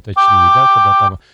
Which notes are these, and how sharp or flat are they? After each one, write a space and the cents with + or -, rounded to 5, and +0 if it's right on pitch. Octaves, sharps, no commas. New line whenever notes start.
G5 +0 D6 +10